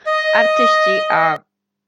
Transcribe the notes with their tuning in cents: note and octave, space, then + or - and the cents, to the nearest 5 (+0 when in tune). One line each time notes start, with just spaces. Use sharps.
D#5 +0